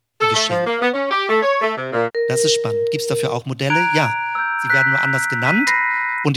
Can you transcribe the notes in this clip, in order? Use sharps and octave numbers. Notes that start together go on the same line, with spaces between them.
A4
A3
F3
A#3
B3
C#4
G4
A3
C#5
A3
C3
A#2
A#4
A#5 F#6 G#6 D7 F7
E6 G6
F#6 B6
B6 D#7
B5 A#6 C7